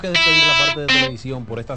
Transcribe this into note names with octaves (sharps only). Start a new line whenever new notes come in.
E4
C4